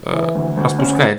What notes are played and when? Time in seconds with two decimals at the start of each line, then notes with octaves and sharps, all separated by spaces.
0.14 E3
0.35 D2
0.57 D2
0.79 C#4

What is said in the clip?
э, распускает,